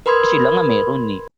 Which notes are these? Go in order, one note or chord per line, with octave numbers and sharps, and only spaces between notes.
A#4 B4 B5 C6 D#6 G#6